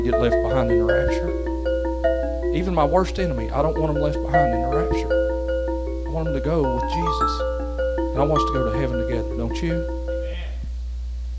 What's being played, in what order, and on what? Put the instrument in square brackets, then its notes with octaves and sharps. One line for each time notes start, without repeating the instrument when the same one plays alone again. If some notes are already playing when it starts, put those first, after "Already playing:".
Already playing: [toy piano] F4
A4 E5
F4 E5
C5
F4
C5 D5
E4
G4
E4
C5
E4
C5 E5
D4
F4
D4
C5
D4
C5
E4
A4
E4
C5
E4
C5 F5
E4
A4
E4
C5
E4
C5
E4
G4
E4
C5
E4
C5 A#5
A#5
D4
A5
A4 D6
D4 E6
C5
D4
C5
E4
A4
E4 D6
C5
E4
C5
E4
G4
E4
C5
E4
C5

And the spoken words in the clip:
to get left behind in the rapture. Even my worst enemy, I don't want them left behind in the rapture. I want them to go with Jesus. And I want us to go to heaven together, don't you? Amen.